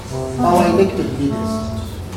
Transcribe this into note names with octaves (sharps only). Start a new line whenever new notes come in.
C3
B3
A3
G3
A3
A3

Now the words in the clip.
our elected leaders.